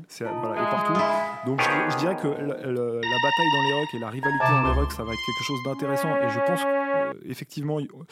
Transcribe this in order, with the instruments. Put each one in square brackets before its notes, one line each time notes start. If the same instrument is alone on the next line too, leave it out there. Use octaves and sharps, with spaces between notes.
[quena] D#4 [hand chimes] F4 A5 A#5
[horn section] G#3 [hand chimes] E5 G#5 [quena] D#6
[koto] E4 F4
[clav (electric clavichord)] D#3 F3 B3 G4 G#4 C#5
[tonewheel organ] A#5
[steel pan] A#5 [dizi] G#6
[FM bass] C3 [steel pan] A5 [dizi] D6
[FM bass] C#2 [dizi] C6
[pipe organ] C6
C#4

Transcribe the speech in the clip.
voilà, et partout. Donc je, je dirais que la, bataille dans les rucks et la rivalité dans les rucks, ça va être quelque chose d'intéressant. Et je pense qu'effectivement,